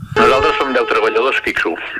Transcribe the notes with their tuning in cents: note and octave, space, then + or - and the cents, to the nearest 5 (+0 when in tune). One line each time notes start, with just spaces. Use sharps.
A4 -45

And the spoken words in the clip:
Nosaltres som 10 treballadors fixos,